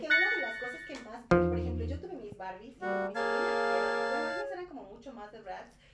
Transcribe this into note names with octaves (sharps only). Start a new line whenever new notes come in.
F#6 A6 A#6 C#7
E2 F3 D#4
G3 F#4
A#3 G#4 C#5 F5 A5